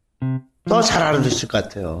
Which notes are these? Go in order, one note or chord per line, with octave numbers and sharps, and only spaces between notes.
C3
F3
D3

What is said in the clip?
더 잘 읽을 것 같아요.